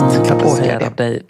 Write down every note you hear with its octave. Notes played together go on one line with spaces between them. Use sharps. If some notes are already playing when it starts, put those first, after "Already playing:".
Already playing: A#2 F3 A#3 D#4 F4
A#2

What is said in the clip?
Mm, Klart påhejad av dig.